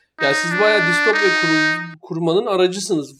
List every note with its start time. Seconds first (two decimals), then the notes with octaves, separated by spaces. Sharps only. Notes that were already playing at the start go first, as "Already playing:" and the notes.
0.20 D#4
0.51 D4
1.13 D#4